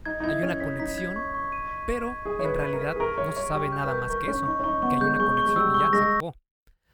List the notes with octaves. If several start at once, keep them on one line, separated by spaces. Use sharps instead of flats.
D#4 G#6
D#4
E4 G#6
C#4 G#6
C#4 B6
D#4 B6
G#6
C#6
C#6
D#7
B6
G#6
G#6
G#4 G#6
C#5
B4 G#6
B4 D#7
A#4
B4 B6
G#4
A#4 C#6
C#5 C#6
C#5 C#6
G4 C#6
G6
B4
A#4 G6
A#4 C#6
C#4 C#6
D#4 C#6
C#4
D#4 C#6
B3 C#6
G#3 G6
G#3 C#6
C#6
G#3
G3 E6
C#6
G#3 A#6